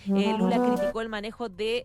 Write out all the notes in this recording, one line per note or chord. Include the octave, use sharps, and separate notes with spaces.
G3
A3
F#3
B3
D5